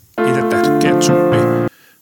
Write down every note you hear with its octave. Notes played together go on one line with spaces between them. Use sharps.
A3 F4
A3
F4
D3
F3
F3
A#2